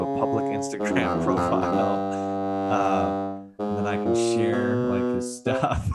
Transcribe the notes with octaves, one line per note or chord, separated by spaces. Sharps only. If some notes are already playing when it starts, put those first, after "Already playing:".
Already playing: C#3
G#2
F#2
F2
E2
F#2
F2
F#2
F2
G2
G#2
A#2
B2
C3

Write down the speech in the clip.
a public Instagram profile. Uh, and then I can share like his stuff